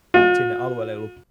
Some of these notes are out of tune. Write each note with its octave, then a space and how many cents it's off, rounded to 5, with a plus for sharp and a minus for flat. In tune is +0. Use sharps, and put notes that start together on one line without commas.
F4 +45